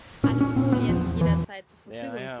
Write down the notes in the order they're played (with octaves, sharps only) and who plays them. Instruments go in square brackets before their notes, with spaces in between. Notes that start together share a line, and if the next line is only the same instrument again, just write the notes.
[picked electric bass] A#2 C#4
C#4
A#2 C4
B3
E2 F3
E3